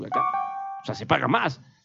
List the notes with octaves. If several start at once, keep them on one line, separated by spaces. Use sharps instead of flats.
F#5 C#6 D6
G5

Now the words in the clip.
que acá. O sea, se paga más.